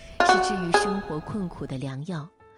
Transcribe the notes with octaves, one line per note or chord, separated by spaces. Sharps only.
F4
F#4
G#4